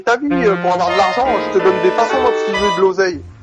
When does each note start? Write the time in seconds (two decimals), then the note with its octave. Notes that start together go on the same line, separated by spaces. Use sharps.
0.30 F3
0.87 C#5 D#5 F5 A5 A#5 C6
1.24 A2 F3 A#3 D#4 G#4 B5
1.58 A3 D4 D#4 A4 B4
2.08 D#4 F#4 G4 A4
2.52 E3 D5 D#5 B5